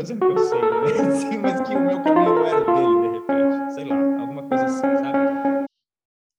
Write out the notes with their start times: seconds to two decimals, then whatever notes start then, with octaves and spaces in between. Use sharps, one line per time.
0.22 F#4
0.36 A4
0.52 A#4
0.63 A4
0.72 A#4
0.83 A4
0.99 C#4
1.44 C4
1.60 C4
1.75 C#4
2.06 D#4
2.16 F4
2.26 A4
2.37 A#4
2.52 A4
2.68 F4
3.29 C#4
3.90 C#4
4.52 C4
4.84 C#4
5.14 C#4
5.45 C#4